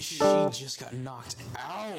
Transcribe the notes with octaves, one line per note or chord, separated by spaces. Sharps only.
G3 D4 A4